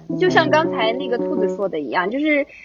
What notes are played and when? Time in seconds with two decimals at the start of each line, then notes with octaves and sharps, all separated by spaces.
0.09 E3
0.28 C3
0.46 F#3
0.64 F#3
0.82 F#3
1.00 F#3
1.19 F#3
1.37 F#3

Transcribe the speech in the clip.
就像刚才那个兔子说的一样，就是